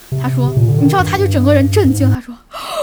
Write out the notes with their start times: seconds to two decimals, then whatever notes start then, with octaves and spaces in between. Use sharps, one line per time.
0.12 C3
0.48 C3
0.57 A#2
0.69 D3
0.78 D#3
1.00 G2
1.84 G2
1.88 G#2